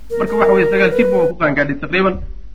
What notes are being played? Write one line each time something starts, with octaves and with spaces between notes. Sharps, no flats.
A#4
A#4
B4